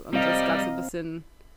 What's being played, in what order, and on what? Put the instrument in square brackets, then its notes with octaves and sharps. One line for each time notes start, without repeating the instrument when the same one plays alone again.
[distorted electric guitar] G3 [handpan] C4 F5 [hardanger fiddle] A#4 D#5